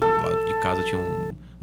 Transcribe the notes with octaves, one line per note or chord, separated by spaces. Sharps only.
A4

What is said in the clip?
do lado de casa tinha um.